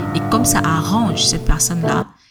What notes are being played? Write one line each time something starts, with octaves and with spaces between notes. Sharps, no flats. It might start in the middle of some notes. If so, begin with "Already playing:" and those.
Already playing: A1 G2 D3 F3
A1 G2 D3 F3
B2 A3 E4
B2 A3 E4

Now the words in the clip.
Et comme ça arrange cette personne-là,